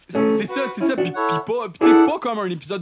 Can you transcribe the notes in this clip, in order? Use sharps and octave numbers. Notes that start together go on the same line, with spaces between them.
A3 C#4
F#4 B4 F#5
C#4 E4
D4 F#4
E4 A4 C#5 F#5
D4 E4 G#4 A4 D5 F#5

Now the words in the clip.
pis c'est ça, c'est ça, puis puis pas, puis tu sais, pas comme un épisode